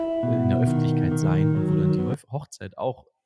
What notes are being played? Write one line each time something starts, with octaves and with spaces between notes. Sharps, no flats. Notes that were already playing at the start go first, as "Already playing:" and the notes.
Already playing: E4
B2
D#3
D#3
F#3
B3